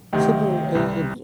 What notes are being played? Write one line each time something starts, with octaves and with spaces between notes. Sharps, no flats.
D2 C3 D#3 D#4 G4
C2 C3 G3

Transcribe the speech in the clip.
Sí, pues eh,